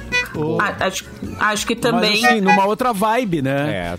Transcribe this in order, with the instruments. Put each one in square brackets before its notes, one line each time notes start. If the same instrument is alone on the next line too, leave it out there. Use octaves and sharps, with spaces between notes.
[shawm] B4
[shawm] D#5 [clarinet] F#5
[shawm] B4 [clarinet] G#5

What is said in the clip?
A- acho, acho que Mas também. assim, numa outra vibe, né?